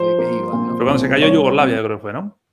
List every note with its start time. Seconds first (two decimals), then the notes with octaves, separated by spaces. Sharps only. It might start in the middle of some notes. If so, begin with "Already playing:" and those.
Already playing: F3 C5
0.19 A#3
0.53 A#2
0.87 C2
1.22 G3 C#5
1.57 C4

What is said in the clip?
iban, ¿no? Fue cuando se cayó Yugoslavia, creo que fue, ¿no?